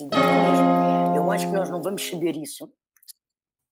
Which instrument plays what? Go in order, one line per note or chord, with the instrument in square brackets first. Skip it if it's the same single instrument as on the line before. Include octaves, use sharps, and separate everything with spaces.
[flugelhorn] F3 [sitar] C4 G#4 D#5